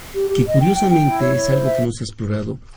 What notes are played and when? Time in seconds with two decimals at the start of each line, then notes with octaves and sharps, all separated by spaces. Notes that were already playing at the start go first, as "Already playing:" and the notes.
0.15 G4
0.29 G4
0.45 D#5
0.60 G5
0.75 G5
0.90 G5
1.05 E4
1.20 C#5
1.34 E4
1.49 C5
1.65 E5